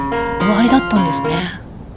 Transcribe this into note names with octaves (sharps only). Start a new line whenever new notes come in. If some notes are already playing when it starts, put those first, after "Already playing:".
Already playing: C#3
A#3
F3
F4
C#3
A#3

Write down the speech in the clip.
終わりだったんですね。